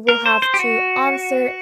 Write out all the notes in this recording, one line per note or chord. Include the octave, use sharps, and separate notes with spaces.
A#4
C5
C5
G4
F#4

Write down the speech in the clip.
will have to answer